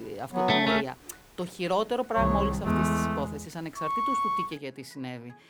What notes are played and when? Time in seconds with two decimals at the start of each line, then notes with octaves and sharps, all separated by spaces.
0.32 F#3 B3
0.50 A3
0.67 D#2 A3 C#4 A#4 E5
2.14 C2 D#3 C#5
2.63 E2 G#3 A3
3.78 C#6